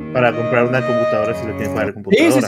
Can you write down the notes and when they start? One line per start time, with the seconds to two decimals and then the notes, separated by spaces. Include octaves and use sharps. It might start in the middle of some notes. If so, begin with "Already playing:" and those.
Already playing: D#2 D#3
0.33 D#5
0.78 D#5
1.22 F#2 C#3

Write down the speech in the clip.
para comprar una computadora si lo quieren jugar en computadora.